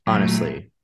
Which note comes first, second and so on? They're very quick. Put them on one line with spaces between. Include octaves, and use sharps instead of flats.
F#3 A3 A#2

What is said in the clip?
Honestly,